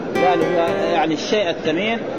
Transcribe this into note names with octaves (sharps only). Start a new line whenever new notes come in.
G4 C5
C#4
G3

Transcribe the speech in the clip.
قال هو يعني الشيء الثمين